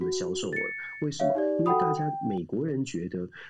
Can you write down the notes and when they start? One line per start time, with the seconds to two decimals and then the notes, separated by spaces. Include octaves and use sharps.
0.01 F#4
0.53 A6 C#7
1.20 C#5 E5 F5
1.35 D#4 G4 D5
1.66 F#4 A4 F#5 G5 B5 D#6
1.97 G5